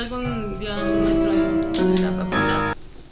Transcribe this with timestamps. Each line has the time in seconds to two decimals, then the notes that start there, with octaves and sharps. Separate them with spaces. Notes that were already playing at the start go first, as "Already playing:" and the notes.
0.22 C3 D7
0.76 G3 E4 C#5 D#6
1.32 A#3 F4 D5
1.78 F#3
2.32 G#1 A#4 G#6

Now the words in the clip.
algún día algún maestro en, la facultad,